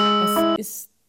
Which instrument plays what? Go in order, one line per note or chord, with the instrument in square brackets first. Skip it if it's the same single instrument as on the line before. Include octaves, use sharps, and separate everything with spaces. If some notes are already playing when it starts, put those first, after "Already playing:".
Already playing: [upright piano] G#3 [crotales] E6
[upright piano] E4